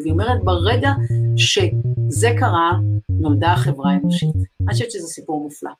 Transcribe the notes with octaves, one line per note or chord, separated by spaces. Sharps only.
F#2
F#2
F#2
F2
F#2
G#2
G#2
A#2
A#2
G#2
A#2
B2
A#2
G#2
G#2
F#2
G#2
G#2
B2
C#3
F#3
F3
D#3
F#2
F#2
A#2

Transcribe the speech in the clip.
והיא אומרת, ברגע שזה קרה, נולדה החברה האנושית. אני חושבת שזה סיפור מופלא.